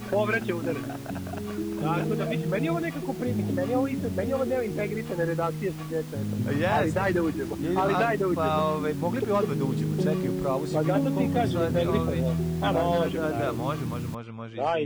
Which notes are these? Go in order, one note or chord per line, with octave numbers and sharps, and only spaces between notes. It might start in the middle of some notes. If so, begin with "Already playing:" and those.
Already playing: A#2 G#3
A#2
A#2
C#3
C#4
F#2
G#3
E4
D#3
A#3
E3
E3
E3
F#4
G#2
C#3
C#4
F#2
A#3
F#4
D#3
A#3
D#3
D#3
D#3
B3
G#2
B2
E2
E2
F#3
E4
C#3
D#3
C#4
F#2
F#3
C#4
A#2
G#3
D#3
D#3
F#3
C#4
C#3
D#3
C#4
F#2
B2
E2
E2
E3
F#4
C#3
F#3
D#4
B2
D#3
F#2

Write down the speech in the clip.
Povraća udarac. Tako da, mislim, meni je ovo nekako pri, mislim, meni je ovo isto, meni je ovo deo integrisane redakcije sa Jet Setom. Jeste. Ali daj da uđemo. Ali daj da uđemo. Pa, ovaj, mogli bi odmah da uđemo, čekaj, u pravu si, Pa vidimo ti koliko kažem, integrisano, ovaj, ne. da, A, da, možemo, da, da, naravno. može, može, može, može, Da, izvini.